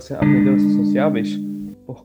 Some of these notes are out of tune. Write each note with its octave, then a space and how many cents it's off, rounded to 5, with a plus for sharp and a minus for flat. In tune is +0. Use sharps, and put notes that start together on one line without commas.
D3 +0 G#3 -30 D4 +20